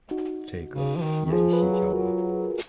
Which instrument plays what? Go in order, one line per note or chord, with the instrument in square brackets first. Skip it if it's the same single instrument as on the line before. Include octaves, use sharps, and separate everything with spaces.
[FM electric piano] D#4 F#4
[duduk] C#3
F3
D#3
D#3
[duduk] F3 [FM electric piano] F4 G#4
[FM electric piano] G#4 B4
[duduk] F#3
[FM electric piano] G#4 B4
[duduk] F#3 [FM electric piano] F#4 A#4